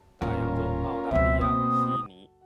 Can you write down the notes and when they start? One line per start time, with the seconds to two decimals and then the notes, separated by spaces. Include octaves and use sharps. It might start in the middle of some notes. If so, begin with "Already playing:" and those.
0.22 D#1 A1 C#4 F4 A#4
1.11 C#2 B2 F3 C4 E5
1.41 A#3 D#6